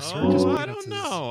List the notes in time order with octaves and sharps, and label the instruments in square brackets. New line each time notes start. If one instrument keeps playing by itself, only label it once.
[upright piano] G2 F#3 C#4